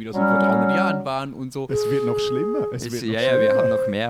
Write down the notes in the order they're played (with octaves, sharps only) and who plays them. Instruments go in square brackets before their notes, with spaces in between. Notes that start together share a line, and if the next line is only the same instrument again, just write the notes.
[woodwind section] F#3 G3 C#4
[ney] G#4
C5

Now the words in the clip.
wie das so vor 300 Jahren waren und so. Es wird noch schlimmer. Es es, wird ja, noch ja, schlimmer. wir haben noch mehr